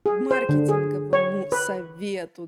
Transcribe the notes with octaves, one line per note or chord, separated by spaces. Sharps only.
G#4
C5
D3
G#4
C#5
B4